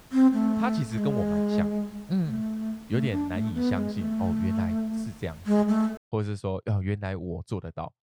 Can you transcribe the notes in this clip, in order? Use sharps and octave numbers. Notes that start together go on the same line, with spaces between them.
C4
A3
A3
G#3
A3
A3
D4
A3
B3
G#3
A3
G#3
A3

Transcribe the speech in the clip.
他其实跟我蛮像，嗯，有点难以相信哦，原来是这样子，或者是说，哦，原来我做得到，